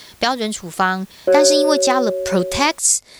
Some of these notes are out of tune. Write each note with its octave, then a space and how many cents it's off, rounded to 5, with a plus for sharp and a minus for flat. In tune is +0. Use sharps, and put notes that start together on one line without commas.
F#4 +30 C#5 +0